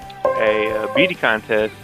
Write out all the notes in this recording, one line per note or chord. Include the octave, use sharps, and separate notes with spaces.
C5
C#5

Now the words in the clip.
a uh, beauty contest.